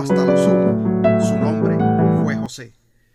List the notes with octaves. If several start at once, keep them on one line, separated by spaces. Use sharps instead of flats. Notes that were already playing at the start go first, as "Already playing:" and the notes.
Already playing: C#3
F#3 B4
C#3 D5
F#3
A2
F#3
A2 E5
F#3
A2
E3 G3
A2 F#5
E3 G3
A2